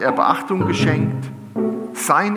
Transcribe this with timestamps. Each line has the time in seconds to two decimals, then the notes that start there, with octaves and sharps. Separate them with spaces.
0.07 C#4 B4 F#5 G#5 A5
0.60 G#2 G3 C#4 G#4 A#5 E6
0.78 A2 C3 G#3 C4
1.56 A3 B3 F#4 A4